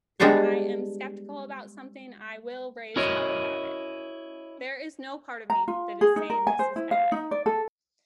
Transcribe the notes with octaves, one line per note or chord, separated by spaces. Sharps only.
G3 G#3 B3 D4 C5 C#5
C#4 E4 F#4 A#4 C#5 D#5
A#5
F4
G#4
D#4
A#4
G#5
C5
E4
F5
D#4
D5
A4